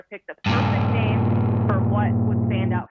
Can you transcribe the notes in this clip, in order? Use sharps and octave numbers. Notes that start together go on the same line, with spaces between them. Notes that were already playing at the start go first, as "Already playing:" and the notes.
G2 A#2